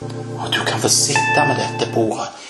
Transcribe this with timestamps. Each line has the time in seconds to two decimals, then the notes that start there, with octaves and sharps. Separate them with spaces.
0.02 A#2 D3 C4
1.16 A5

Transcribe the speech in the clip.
Og du kan få sitte med dette bordet